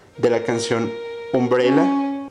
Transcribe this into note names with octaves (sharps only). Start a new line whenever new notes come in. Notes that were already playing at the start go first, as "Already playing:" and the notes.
A#4
C#4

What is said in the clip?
de la canción Umbrella